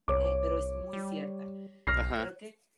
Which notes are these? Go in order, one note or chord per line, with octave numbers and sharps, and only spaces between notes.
C2 C#5 D6
G3
B1 F6 A#6 C7